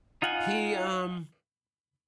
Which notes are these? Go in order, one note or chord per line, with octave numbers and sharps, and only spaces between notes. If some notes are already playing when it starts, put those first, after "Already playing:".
D#4 F4 F5 F#5 G#5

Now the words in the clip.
he um,